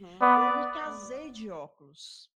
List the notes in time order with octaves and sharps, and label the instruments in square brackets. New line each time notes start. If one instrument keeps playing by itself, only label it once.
[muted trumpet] B3 [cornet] D5